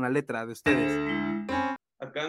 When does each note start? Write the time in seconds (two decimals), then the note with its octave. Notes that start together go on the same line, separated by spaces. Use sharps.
0.66 D2 G#4 C5 A#6 E7
0.86 A4
1.07 G#3 E4
1.49 C4 C#4 B5